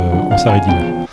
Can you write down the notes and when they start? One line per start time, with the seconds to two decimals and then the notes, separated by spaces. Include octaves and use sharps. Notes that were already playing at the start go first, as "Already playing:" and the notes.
Already playing: F#2 D3 F3 F#5
0.12 F#2 D3 F3 F#5
0.31 F5
0.49 G#5
0.68 E2 C#3 F3 G5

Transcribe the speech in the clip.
Ansar Eddin